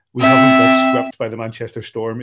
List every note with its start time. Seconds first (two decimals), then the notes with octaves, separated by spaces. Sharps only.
0.21 C4 E5